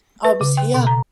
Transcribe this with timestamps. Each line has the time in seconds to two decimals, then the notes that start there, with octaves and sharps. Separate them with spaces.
0.25 B4
0.41 C#3
0.57 G5
0.74 B2
0.87 A#5